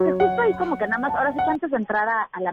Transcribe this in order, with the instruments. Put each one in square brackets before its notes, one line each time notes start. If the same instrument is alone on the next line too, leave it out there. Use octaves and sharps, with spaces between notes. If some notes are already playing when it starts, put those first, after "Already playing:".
Already playing: [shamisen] F#3 [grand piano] C#5
[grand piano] F#5
A5
F#5